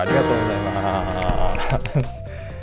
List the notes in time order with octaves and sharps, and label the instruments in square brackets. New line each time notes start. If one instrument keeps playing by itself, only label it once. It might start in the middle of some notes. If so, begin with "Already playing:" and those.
[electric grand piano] E3 F#3 D#4 G4 A#4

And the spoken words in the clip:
ありがとうございます。